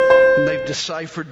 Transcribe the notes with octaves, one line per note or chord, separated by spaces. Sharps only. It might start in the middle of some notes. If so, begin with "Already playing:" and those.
Already playing: C5
C5